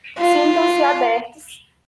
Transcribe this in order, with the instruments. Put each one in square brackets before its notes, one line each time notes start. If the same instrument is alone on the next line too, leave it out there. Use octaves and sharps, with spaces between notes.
[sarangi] F4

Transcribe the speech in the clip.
sintam-se abertos